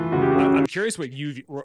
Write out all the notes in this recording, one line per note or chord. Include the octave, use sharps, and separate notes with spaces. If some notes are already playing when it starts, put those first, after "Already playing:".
Already playing: E3 A3 F4
C#2 F#4
G4
C#3 F#4